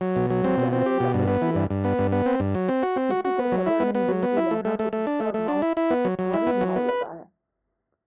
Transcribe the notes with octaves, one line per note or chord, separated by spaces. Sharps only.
F#3
B2
F#3
C4
B2
C4
G4
B2
G2
B3
E3
G2
G2
B3
G2
B3
C4
G2
F#3
C4
F#4
C4
F#4
F#4
B3
F#3
E4
B3
B3
F#3
B3
E4
A3
A3
A3
A3
D4
A3
A3
D4
E4
E4
B3
F#3
F#3
E4
B3
F#3
B3
B4